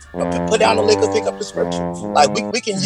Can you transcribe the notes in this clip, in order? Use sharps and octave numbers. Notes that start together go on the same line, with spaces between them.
F2
G2
F2
G#2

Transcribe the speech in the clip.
Uh, Put, put down the liquor, pick up the scripture. Like we, we can Mhm.